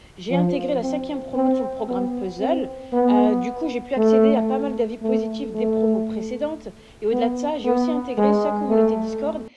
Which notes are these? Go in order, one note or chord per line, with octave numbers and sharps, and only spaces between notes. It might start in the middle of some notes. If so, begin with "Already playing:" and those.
F3
C4
C4
B3
C4
B3
A3
A3
A3
B3
B3
G#3
A3